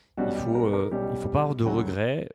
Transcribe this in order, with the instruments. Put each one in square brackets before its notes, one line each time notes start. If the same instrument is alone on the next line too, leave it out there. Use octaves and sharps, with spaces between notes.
[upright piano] B1 B2 G3 C#4 F#4
G4
A#4
A#4
B1 B2 G3 C#4 G4
D2 C#3 F#3 F#4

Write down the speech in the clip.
il faut, euh, il faut pas avoir de regrets.